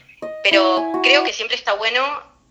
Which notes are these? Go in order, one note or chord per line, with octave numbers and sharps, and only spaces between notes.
D#5
E4
G#5
F#4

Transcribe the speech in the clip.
Pero creo que siempre está bueno